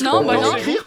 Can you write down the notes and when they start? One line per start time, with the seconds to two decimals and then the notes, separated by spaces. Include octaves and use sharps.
0.12 A2
0.19 D3
0.27 A2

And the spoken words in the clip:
que Non, vous bah pouvez non. l'écrire